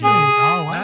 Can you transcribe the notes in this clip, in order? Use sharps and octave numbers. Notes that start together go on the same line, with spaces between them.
G#4